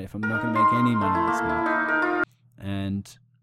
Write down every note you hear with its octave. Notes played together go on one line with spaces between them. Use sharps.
A#4
D#4
C6
C6
A3
E4
A#3
E4
D#4
A#4
F4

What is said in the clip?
If I'm not going to make any money this month. And